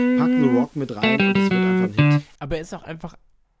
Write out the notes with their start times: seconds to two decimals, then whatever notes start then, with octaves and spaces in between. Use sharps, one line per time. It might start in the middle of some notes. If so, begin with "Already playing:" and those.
Already playing: B3
1.03 A3
1.20 G3
1.35 G3
1.51 F#3
1.99 D3